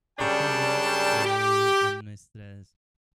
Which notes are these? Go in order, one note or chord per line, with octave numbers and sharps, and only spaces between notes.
F#2 C#3 G3 D4 G5 A5
G4